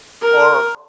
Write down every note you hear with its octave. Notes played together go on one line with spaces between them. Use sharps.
A#4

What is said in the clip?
or